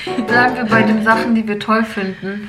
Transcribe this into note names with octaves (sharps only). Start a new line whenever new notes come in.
E2 F#4
B2 F#3 C4 D#4 A4
E2
B2 F#3 C4 D#4
E2
B2 F#3 C4 D#4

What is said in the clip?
Bleiben wir bei den Sachen, die wir toll finden.